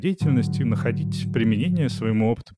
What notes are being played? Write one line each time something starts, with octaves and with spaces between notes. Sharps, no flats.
A1 G#2 D3 F#3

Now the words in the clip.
деятельность и находить применение своему опыту